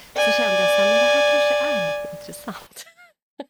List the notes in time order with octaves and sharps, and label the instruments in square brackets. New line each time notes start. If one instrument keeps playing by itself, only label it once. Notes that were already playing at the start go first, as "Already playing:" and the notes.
[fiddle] D5 G#5